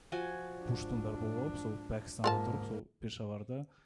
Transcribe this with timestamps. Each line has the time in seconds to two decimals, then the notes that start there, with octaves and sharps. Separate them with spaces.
0.12 F3 F#4 G#5
0.60 G#2 D4
2.24 G#2 A#3 F4 A#4 A5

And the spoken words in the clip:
пуштундар болып алып сол пәкістанда тұрып сол пешаварда